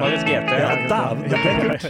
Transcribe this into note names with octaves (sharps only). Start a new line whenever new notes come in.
E3 A3 C#4
A4
G#4
A4
E3 A3 C#4 A#4